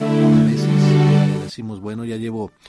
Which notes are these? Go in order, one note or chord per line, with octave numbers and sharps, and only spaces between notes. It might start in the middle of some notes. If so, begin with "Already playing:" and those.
Already playing: D3 A3 E4
D3 G3 D4 F#4 A4